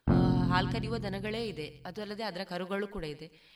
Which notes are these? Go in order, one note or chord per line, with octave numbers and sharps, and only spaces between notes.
F1 A#1 F2